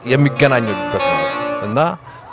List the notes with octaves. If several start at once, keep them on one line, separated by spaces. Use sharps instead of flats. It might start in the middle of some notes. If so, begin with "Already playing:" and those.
A#2
F3 C#4
C#4
A#2 D4
D4
F3 C#4
C#4
A#2 D4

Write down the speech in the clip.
የሚገናኙበት ነው እና